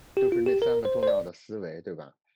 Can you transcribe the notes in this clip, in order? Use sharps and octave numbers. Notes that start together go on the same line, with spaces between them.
G4
F4
G4
A#4
C5
C5
D5